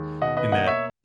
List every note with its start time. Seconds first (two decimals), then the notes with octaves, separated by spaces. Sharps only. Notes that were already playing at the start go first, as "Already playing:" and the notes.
Already playing: D#2 G#3
0.21 B2 D#5 F#5
0.37 B4 D#5
0.52 A#3 D#5 F#5
0.67 C#5 E5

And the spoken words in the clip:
in that